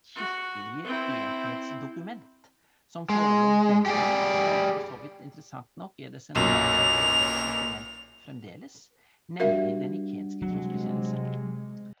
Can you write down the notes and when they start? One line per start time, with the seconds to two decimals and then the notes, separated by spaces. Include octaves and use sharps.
0.15 F#4
0.85 C4 E4
3.10 G#3
3.86 G4 G#4 D5
6.35 B1 F#2 A#2 F7
9.40 G3 D4 F#4 A#4 E5 F5
10.42 C3 F#3 G#3